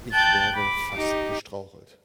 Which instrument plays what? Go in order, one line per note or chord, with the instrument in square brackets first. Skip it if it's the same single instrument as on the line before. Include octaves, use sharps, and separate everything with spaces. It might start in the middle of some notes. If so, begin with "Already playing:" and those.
[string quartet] G5 A5 F#6 G6 A6
B5 D6
D#4 G4